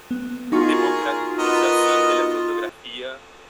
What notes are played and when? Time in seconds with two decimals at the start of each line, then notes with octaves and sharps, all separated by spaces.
0.11 B3
0.52 D#4 F4 F#4 G#4 A#4 C#6
1.38 B3 A#4 D#5